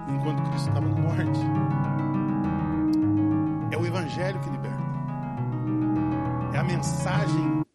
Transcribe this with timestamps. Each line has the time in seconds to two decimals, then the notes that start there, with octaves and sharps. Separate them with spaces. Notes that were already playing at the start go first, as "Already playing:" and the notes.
Already playing: E3 G#3 E4
0.08 C#3
0.23 C#4
0.37 E3
0.52 A#3
0.66 G#2
0.81 G#2
0.96 D#3
1.10 A#3
1.26 C#3
1.41 C#4
1.55 G3
1.70 B3
1.84 D#3
1.99 E4
2.14 G3
2.28 G#3
2.44 E2
2.59 D#4
2.72 D#3
2.88 A#3
3.02 G#2
3.17 C#4
3.31 G3
3.46 C#4
3.61 A#2
3.76 A#2
3.90 G#3
4.05 C#4
4.19 C#3
4.34 C#3
4.49 G3
4.64 B3
4.78 E3
4.94 E3
5.08 G#3
5.23 A#3
5.37 B2
5.52 D#4
5.67 G3
5.81 G#3
5.96 E2
6.11 C#4
6.25 B2
6.41 G3
6.54 C#3
6.69 C#3
6.84 E3
6.99 C#4
7.14 D#3
7.28 E4
7.43 A#3